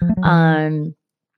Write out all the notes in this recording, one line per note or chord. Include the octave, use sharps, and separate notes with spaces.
F3
A3
F#3
E3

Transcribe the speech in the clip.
um